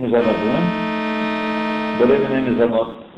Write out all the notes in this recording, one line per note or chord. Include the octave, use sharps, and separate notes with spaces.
A3 D#4